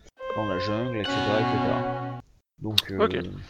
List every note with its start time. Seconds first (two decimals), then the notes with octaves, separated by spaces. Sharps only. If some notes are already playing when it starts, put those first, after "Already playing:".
0.20 C5
1.06 B2 C#4 F#4 F#5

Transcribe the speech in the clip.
dans la jungle, etc. etc. Donc euh,